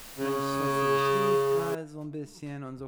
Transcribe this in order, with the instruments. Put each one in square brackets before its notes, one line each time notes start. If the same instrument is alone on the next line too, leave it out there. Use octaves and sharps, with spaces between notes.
[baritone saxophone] C#3 [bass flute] G#4